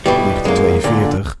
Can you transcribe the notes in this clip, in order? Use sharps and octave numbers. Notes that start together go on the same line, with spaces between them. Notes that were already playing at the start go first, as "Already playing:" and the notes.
G1 B2 E3 G3
F#2 G#3 A#3
A#2 D3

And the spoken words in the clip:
1942.